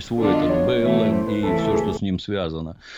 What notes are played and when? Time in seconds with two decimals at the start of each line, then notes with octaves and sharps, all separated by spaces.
0.17 D3 F#3 B3 D4 F4 A4
0.33 D#5
0.49 C#5
0.80 A2 E3 A3
1.12 C5
1.27 B4
1.43 C#2 C3 E3 A3 A4
1.58 A4
1.74 G#4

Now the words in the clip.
свой этот БЛМ и все, что с ним связано,